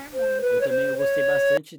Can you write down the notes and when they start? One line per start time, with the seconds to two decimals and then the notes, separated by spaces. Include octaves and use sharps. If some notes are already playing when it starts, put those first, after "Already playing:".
0.14 C5
0.42 B4
0.61 C#5
0.69 C5
0.98 C#5